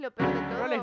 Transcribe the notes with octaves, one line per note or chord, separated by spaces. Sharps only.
D2 C#3 F#3